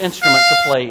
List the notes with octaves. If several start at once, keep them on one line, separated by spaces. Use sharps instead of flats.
F5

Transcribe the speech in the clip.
instrument to play